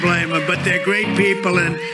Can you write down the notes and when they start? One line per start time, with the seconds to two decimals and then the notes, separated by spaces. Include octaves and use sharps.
0.04 F2 C3 C5
0.30 C#5
0.54 F2 C#3 B3 D5
0.71 C#5
0.87 B4
1.03 A2 F3 G#3 C#4 A#4
1.52 E2 C#3 G3